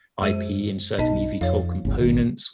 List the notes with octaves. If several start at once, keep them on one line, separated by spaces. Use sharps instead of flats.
F#2 G#3 G#4 C5
B1 D#4 D#5 A5
F2 C#5 F5
G1 C#2 C#3
G#1 D#3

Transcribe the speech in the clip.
IP in certain eVTOL components.